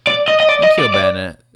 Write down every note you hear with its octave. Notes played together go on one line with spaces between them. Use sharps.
D5
D#5
D#5
D5
D#5
D5
D5